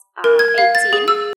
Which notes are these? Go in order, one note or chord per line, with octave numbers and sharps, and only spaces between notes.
A#4
G#6
F5
A6
G#4
E6